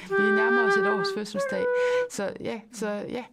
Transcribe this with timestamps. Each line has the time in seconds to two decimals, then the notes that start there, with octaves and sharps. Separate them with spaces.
0.09 G4
1.35 C#5
1.46 C5
1.56 B4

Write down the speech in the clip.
Vi nærmer os et års fødselsdag. Så ja, så, ja.